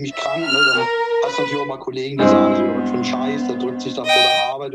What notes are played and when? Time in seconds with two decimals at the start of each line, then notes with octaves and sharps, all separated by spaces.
0.13 E5
0.44 F6
0.80 A#4
1.25 B4
2.19 G2 G#3 C4 E4
2.70 B3
4.04 D#5 G5